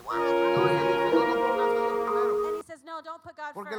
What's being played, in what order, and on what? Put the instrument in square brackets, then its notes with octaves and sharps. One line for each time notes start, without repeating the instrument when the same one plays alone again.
[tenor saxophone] C#4 [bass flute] F4 [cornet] A#4
[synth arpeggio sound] D3 F#4
[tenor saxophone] A#3 [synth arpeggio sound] E4 B4 [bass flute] C5
[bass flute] G#4
[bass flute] G#4 [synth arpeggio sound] B5 C6 D#6